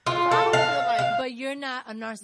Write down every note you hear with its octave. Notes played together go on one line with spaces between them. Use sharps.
F4
A4
F5
F5